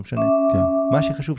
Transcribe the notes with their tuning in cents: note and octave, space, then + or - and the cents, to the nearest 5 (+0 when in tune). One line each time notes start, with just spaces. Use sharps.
C#4 +0 E5 -10 D6 +0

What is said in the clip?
משנה. כן. מה שחשוב